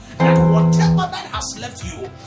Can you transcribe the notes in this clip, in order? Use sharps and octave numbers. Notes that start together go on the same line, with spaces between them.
E2 C4